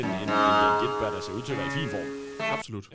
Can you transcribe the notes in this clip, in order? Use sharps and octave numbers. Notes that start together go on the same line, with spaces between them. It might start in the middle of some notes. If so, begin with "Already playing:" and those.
F#2
G#2
C#3
A3